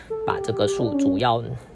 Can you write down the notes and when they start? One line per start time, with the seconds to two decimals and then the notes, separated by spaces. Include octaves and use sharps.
0.10 A4
0.30 G4
0.50 G4
0.65 G4
0.79 D4
0.94 C#4